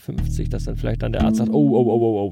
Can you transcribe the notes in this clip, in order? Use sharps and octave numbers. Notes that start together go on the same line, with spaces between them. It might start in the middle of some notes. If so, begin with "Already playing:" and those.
D#1
A3 E4